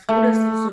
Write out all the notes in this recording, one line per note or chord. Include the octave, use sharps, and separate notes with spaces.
A3